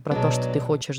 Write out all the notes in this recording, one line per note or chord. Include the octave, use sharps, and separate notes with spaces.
B1 F#3 G#3 B3 D4